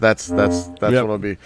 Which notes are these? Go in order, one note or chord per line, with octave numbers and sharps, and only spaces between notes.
F2